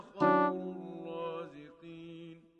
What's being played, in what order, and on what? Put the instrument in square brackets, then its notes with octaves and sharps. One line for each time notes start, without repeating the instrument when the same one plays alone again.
[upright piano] F#3 C#4 E4 [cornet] D4